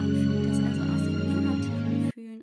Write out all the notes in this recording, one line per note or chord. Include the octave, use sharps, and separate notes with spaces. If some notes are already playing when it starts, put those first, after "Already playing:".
Already playing: F#2 C#3 G#3 C#4 F#6
F#6
F#2 D#3 G#3 C#4 F6
G#2 D#3 A#3 C#4